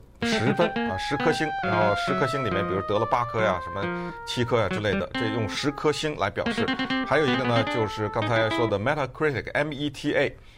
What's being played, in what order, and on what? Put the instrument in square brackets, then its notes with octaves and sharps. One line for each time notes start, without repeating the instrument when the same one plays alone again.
[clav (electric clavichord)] A#3
[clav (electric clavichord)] A3 [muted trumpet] G5
[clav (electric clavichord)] G#3
A3
[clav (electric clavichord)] A#3 [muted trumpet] G#5
[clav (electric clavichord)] B3 [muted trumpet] G5
[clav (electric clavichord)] F#3 [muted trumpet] F5
[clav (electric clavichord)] F3
F#3
[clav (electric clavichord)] F#3 [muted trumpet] E5
[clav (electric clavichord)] F3 [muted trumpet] D#5
[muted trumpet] D5
[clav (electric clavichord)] F#3 [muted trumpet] C5
[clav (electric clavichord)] F3 [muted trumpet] A#4
[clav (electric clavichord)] F#3
G3
[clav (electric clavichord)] C4 [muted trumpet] A4
[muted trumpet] G#4
[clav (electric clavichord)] A#3 [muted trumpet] F#4
[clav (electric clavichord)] A#3
C4
C4
[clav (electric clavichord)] C4 [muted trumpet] G4
[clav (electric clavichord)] B3
[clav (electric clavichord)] C4 [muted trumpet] G#4
[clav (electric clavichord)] B3
C4
D4
[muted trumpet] A4
[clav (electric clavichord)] D#4 [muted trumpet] G#4
[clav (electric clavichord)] E4
E4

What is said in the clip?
十分啊，十颗星，然后十颗星里面，比如得了八颗呀，什么七颗呀之类的，这用十颗星来表示。还有一个呢，就是刚才说的 Metacritic，M-E-T-A，